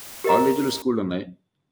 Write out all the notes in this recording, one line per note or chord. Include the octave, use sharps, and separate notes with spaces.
G4 A#4 D#5 A#5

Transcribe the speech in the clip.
కాలేజీలు స్కూళ్ళు ఉన్నాయి.